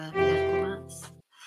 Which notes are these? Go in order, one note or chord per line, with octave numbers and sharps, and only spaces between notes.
F2 C3 E3 G4